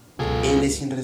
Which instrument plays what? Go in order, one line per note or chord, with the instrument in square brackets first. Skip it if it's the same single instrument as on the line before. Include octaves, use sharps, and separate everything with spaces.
[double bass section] C#2 F#2 [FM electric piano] B2 A4 [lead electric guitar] F4 G#4